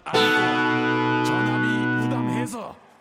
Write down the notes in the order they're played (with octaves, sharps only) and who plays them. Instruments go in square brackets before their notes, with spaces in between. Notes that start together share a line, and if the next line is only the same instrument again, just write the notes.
[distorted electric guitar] B2 F#5 [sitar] B3 A4 [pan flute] D#4 [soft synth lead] F#6